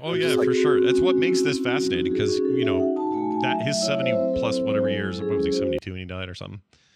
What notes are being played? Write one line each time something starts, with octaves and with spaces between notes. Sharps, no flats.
F#4
C4 G#4
C4 A4
C4 F#4
C#4
G#3
C#4
E4
C4
F#4
F#3
D#4
F#4 G#4
C#4
C#4 A4
F#4 E5
D#4 F#5
D#4 A5
A5
A3 G#5
A3 G#5
F#3 E5
F#3 E5
E4 C#5
F#3 C5
C4 C5
E4 A4
C4 A4
F#3 C5
G#3 A4
E4
C#4 G#4
G#3
F#4 C5